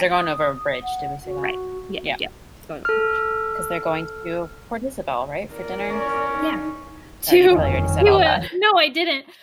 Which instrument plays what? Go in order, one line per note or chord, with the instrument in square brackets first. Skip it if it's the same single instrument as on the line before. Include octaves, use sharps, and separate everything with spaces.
[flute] D#6
F#5
F#4
[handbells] A4 F6
[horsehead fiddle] A#4 D5
[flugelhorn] C#4
[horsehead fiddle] D#4
[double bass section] G1 F2 D#3 [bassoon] C#4